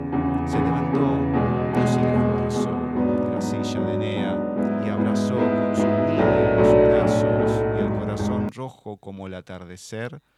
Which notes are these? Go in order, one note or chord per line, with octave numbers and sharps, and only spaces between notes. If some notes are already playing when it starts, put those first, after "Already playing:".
Already playing: E2 C#3 E3
E2 C#3 E3
E2 C#3 E3
E2 C#3 E3
E2 B2 G#3
E2 B2 G#3
E2 B2 G#3
E2 B2 G#3
G#2 F#3 B3 D4
G#2 F#3 B3 D4
G#2 F#3 B3 D4
G#2 F#3 B3 D4
G#2 G#3 B3 E4
G#2 G#3 B3 E4
G#2 G#3 B3 E4
G#2 G#3 B3 E4
B1 A2 F#3 A3 D4
B1 A2 F#3 A3 D4
B1 A2 F#3 A3 D4
B1 A2 F#3 A3 D4
G#1 G#2 G#3
G#1 G#2 G#3